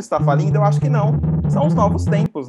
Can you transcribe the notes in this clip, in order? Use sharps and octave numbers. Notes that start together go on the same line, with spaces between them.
D3 D#3
D3
D3 D#3
D3 E3
D#2
D#3 F3
D3 F#3
G3
E3 F#3
F2
D#3 F3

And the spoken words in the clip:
está falindo? Eu acho que não. São os novos tempos,